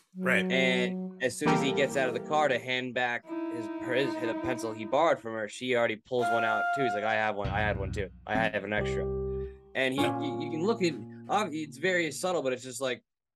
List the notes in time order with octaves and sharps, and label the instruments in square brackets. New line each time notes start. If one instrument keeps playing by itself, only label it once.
[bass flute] F#3
[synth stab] E3 G3 A#3 G4 A4 A#4
[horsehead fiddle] D#4 E4
[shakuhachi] F5
[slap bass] B1 F2 G#2
F3 G3 C4
[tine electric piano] C2 G4
[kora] A#2 C#4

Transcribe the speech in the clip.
Right. and as soon as he gets out of the car to hand back his her his the pencil he borrowed from her, she already pulls one out too. He's like, I have one. I had one too. I have an extra. And he Yep. you, you can look at it's very subtle, but it's just like